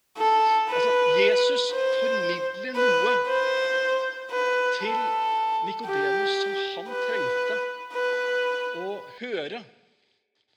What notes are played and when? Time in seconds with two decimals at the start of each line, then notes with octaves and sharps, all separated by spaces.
0.18 A4
0.69 B4
1.73 C5
2.76 B4
3.28 C5
4.31 B4
4.83 A4
5.86 G4
6.90 B4
7.93 B4